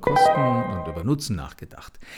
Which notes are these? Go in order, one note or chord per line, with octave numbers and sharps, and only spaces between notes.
B4
G5
D#5
C5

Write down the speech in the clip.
Kosten und über Nutzen nachgedacht.